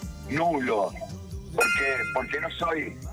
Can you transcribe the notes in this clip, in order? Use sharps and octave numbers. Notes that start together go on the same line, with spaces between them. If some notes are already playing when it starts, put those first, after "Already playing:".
F6 C7 D#7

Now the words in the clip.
nulo, porque, porque no soy